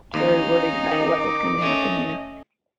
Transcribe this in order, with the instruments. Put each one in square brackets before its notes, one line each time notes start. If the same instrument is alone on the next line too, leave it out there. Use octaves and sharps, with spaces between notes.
[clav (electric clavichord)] D#2 [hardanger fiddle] C#4 F5 [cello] D#4
[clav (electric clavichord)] D#3 [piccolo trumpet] D6
[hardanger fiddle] A3 C#4 [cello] D#5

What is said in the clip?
very worried about what was going to happen there.